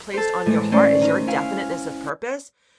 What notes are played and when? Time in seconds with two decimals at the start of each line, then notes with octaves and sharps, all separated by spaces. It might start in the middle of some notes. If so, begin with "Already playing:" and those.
0.14 A4 C5
0.46 A2 E3 G#3 A3
0.71 A3 C#4 C5 D5
1.01 D#3 D#4
1.27 E4 F5 G#5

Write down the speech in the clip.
placed on your heart as your definiteness of purpose,